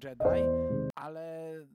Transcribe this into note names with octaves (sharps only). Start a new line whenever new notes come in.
D#5
E2 C5 D5
C3 D#3 G#3